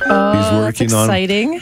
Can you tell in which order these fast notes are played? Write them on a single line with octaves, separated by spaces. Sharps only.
C#5 C#4 A#4